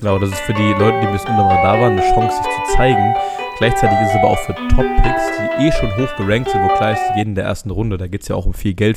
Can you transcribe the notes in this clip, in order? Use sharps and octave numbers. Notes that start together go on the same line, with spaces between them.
B4
D4
C#5
G4
D5
G5
C#5
F#4
F#5
D4
B4
G4
F#5
D5
B4
G4
E5
F#5
D5
B3
G4
E4
E5
E4
D5
D4
E5
G4
D5
F#4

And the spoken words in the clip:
Genau, das ist für die Leute, die bis unterm Radar waren, eine Chance, sich zu zeigen. Gleichzeitig ist es aber auch für Top-Picks, die eh schon hoch gerankt sind, wo klar ist, die gehen in der ersten Runde, da geht es ja auch um viel Geld